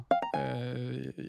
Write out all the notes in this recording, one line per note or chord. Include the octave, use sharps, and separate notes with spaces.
F5
A#5
G#5